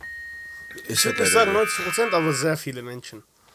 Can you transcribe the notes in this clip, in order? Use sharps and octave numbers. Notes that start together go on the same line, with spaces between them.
A#6
E6 G#6 A6 C7 D7 E7
F#6 G6 C#7 D7 E7 G7
D#6 D7
C#6 D7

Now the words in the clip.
Ich würde nicht sagen 90%, aber sehr viele Menschen.